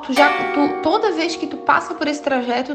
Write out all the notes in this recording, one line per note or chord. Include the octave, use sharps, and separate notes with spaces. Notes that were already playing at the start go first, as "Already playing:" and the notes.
A#3 F#4 G4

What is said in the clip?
tu já, tu, toda vez que tu passa por esse trajeto,